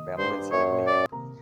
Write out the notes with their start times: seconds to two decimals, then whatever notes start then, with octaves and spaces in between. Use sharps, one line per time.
0.18 G2 C5
0.52 F#2 C#5
0.87 D5